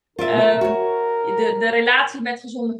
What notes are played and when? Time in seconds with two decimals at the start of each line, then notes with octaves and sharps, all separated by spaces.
0.19 F4 A#4 D5 E5
0.61 F#4 C#5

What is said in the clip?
Um, de, de relatie met gezonde